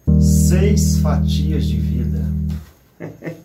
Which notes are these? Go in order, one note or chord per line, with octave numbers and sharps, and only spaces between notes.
D#2 D#3 G3